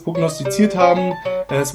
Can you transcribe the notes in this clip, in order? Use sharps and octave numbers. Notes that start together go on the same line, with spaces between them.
C#5
D#5
G3
C#4
C#4
A5
F#3
D4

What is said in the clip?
prognostiziert haben. Äh, es